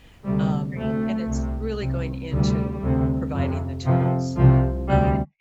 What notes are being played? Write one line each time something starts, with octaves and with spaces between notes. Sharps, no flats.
D2 C3 G3
D2 C3 A3
C2 C3
C2 C3
D2 C3 G3
D2 C3
F2 C3
F2 C3 F3
C2 C3 F3
D2 C3 G3